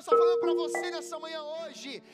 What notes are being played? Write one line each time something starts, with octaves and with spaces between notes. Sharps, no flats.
A#4
F4
F5